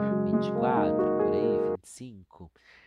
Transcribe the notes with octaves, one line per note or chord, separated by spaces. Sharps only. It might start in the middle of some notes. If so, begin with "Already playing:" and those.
Already playing: F#2 C#3 G#3
F#3
G#3
A#3
D#4
F#4
G#4
A#4